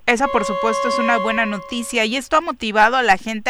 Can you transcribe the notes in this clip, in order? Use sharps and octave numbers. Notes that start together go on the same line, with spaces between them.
C#5 C6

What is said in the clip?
Esa, esa, por supuesto, es una buena noticia y esto ha motivado a la gente